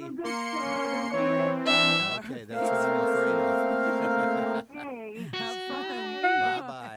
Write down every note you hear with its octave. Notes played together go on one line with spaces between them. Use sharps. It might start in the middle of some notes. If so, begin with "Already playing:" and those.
A#3 C6 C#7
C#4
E3 C4 C#5
D4 E5
A3 A#3 C4 A#4 F5
F#4
F#5